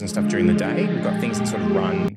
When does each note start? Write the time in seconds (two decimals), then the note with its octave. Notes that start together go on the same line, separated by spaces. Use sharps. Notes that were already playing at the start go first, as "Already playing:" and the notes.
Already playing: D3 F3 G#3
0.18 F4
0.46 D3 F3 G#3
0.75 G4
1.03 A#2 F3 G#3 G4